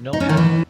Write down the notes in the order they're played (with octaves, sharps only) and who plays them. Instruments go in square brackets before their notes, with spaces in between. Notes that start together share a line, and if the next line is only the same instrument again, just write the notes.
[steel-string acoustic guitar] D#4
C#4
D#3
E3